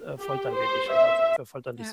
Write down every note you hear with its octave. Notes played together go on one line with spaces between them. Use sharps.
G4
C5
E5